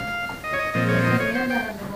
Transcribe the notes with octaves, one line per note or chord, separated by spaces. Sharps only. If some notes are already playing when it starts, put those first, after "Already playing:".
Already playing: F5
D#5
C#5
D#5
A#2 F3 C4 D#5
C#5
D#5
C#5
C5
G5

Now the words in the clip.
känner igen det här med